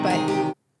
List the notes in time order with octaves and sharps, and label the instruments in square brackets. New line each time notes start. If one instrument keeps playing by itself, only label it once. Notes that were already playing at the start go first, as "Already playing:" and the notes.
Already playing: [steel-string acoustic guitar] E2 C3 D#3 G3
G#4
G4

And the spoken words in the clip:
But